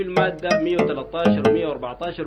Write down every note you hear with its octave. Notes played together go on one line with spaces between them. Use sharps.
D#3
D#5
D2
G#2
A2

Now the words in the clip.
المادة 113 و 114